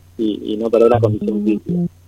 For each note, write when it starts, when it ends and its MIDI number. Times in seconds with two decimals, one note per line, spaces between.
0.73 0.92 88
0.94 1.14 45
1.21 1.57 56
1.69 1.86 53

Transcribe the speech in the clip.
y, no perder la condición física.